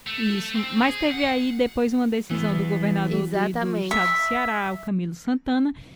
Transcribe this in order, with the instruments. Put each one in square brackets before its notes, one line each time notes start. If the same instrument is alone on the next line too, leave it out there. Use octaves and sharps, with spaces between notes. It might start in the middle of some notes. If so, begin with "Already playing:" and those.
[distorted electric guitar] A3
C4
G#4
F#5
[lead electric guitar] E3 B3
[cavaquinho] E5